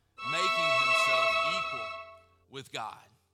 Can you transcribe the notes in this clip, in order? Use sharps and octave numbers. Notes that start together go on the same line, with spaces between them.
E5 C#6 E6